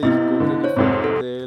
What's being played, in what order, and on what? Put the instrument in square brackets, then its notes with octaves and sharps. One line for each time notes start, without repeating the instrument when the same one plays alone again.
[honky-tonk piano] C3 [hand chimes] B3 E4 D#5
[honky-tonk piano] D3
[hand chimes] C5 C#5
[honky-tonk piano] F2 G#2 C3
[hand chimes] A4